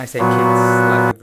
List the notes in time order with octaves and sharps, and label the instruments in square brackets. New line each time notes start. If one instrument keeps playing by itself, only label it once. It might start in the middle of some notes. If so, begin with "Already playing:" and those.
[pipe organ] A#2 F#3 B3 F#4